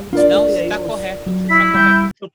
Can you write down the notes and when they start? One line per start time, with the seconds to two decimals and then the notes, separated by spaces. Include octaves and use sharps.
0.13 D4 F4 A#4 D5
1.26 F#3
1.49 E4 B6
1.74 G3 G6